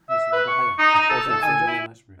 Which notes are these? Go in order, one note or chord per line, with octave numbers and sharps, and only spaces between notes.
E5
B4
C#6
D#4
D#4
A4
A4
G#5
E4